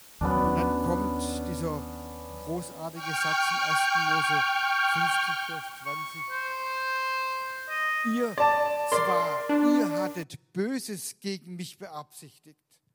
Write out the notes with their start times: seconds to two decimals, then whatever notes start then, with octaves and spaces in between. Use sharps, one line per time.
0.21 D#2 F#3 B3 C#4 D4
2.94 G5 C#6 F6 G6
5.86 C#6
6.30 C5
7.69 D#5
8.38 D5 A5
8.92 A#4 D5 C6
9.49 D4